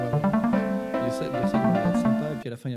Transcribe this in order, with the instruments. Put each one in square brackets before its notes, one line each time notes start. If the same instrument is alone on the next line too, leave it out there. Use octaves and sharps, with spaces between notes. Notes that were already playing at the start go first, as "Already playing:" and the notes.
Already playing: [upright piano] D4 F4
[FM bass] D3
G3
A3
A#3
[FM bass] G3 [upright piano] A3 C4
[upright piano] C4 E4
D4 F4
[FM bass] G3
[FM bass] A3 [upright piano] E4 G4
[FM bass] A3
F3
[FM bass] G3 [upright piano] D4 F4
[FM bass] F3
A#3
A3